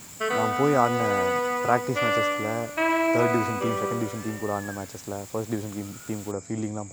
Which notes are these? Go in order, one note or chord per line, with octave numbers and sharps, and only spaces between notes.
A3
B3
D4
E4
B3
G3